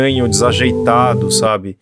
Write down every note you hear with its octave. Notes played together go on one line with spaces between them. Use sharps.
F#2
G4
D3
A4
F#2
B4
B3 A4
B2
G3
G3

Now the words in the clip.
desajeitado, sabe?